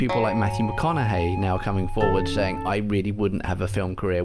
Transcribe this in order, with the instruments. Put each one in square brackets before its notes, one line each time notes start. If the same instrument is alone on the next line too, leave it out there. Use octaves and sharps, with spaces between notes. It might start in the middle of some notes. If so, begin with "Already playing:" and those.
[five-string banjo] F#3 [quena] G#5 [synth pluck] A#5
[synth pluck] F2 D#3 C#4 [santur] A4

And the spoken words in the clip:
people like Matthew McConaughey now coming forward saying, "I really wouldn't have a film career